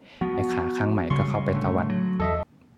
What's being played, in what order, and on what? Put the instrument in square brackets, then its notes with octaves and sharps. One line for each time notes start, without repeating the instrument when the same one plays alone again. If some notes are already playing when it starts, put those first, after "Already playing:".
[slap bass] F3 B3 [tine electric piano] F#4
[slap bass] C#3 G3 G#3 [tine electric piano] C6 C#6
[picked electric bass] A2 D3 A3
[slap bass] F#3
[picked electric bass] E2 [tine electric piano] A4 D#5 E5